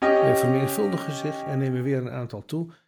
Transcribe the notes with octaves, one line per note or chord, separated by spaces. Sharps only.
C#4 G4 D#5